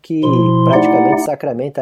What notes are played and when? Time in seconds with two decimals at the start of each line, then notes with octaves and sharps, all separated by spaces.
0.23 B2 F3 E4 C6
0.73 A3 D#4 E4 G4 D5 F#5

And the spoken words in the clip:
que praticamente sacramenta